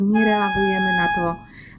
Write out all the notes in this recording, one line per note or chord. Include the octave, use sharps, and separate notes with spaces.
G#5